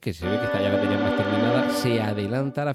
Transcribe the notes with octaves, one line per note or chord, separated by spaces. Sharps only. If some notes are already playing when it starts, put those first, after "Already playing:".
B3 C#4 D4 G4 F#5